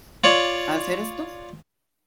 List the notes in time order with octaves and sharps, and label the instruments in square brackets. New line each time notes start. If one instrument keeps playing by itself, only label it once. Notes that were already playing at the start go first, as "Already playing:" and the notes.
[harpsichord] F4 C#5 D5